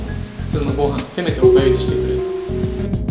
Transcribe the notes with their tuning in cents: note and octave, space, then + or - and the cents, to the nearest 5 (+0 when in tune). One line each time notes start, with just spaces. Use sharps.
F#4 +20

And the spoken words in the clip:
普通のご飯せめておかゆにしてくれと、